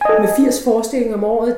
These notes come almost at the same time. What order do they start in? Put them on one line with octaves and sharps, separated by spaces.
G#5 D#5 A4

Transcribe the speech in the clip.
med 80 forestillinger om året.